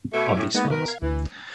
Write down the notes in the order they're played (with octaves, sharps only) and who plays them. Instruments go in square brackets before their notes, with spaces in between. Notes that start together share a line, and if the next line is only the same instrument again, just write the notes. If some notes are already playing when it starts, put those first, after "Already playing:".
[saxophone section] B2 A3 [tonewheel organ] E5 G#5 D6
[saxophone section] F#2 A2
[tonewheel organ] G#3 A#3 D#4 [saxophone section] B3
[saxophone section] B2 A#4 [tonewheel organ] D#3 B4
[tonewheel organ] F5 G#6
[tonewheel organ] D2 [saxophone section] E3